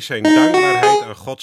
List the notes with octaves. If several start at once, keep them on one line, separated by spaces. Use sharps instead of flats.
D#4
F#4
G#4